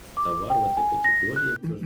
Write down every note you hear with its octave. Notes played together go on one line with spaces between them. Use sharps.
D6
G5
G#5
A#6
F#6